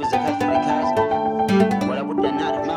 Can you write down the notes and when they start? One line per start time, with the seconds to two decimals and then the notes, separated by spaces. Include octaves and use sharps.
0.03 A5
0.13 B3 G5
0.27 D4
0.41 B3
0.48 E5
0.55 G5
0.69 A5
0.82 B5
0.97 A3 A5
1.11 G5
1.25 G5
1.39 G5
1.49 G3
1.60 A3
1.71 B3
1.81 D4
2.18 G4
2.24 A4
2.37 G5
2.46 E5
2.57 D5